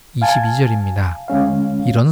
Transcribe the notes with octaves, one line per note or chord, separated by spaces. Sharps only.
F5 G#5 A5
D2 G#3 C#4 F5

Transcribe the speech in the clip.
22절입니다. 이런